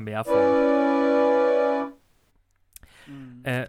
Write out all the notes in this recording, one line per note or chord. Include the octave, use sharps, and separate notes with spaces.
C#4 E4 B4 D5